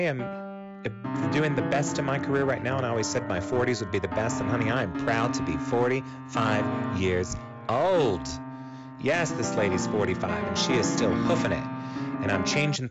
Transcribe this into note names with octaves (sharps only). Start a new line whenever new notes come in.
G3
C3
C#3
E3
F3
C#3
E3
F2
G2
G2
G#2
G2
G2
G2
G#2
F2
C3
C#3
C#3
C#3
C3
C3
A#2
G#2
A#2
C#3
C3
C3
E3
G3
F3
A#2
G#3
G3
F3
E3
C#3
A#2
A#2
C3
C#3
C3
G3
G#3
G3